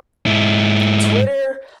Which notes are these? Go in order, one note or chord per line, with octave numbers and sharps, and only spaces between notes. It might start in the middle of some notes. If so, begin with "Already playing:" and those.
G#2 E4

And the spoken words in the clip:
Twitter,